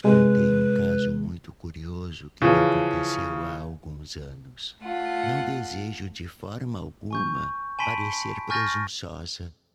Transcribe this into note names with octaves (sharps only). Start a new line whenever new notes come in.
C3 G#3 B4
C#3 E3 F3
A3 F4 F#5
G#5 C#6 G6
G#5 A5 B5 C6 B6 D7
G#5 C#6 F6 G6 A6 A#6